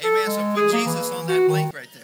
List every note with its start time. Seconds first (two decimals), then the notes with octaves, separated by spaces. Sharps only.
0.04 A4
0.27 G#3
0.56 G#4
0.73 A#3
0.86 E3
1.29 F#4
1.49 D#3